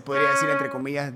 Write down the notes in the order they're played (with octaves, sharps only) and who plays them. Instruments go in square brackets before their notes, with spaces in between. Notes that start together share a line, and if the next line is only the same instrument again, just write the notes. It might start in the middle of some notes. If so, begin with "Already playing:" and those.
[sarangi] C#4